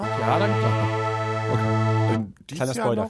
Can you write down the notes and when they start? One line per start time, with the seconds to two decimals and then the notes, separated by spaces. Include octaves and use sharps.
0.02 A2 A4 E5